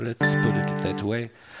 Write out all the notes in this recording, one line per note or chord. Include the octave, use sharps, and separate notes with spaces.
D3 G3 A6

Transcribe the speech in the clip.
Let's put it that way.